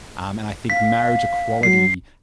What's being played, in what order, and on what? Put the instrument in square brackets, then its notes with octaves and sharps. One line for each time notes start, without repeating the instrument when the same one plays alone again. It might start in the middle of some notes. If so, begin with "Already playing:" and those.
[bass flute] F5 [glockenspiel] B6
[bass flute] F#3 [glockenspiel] C7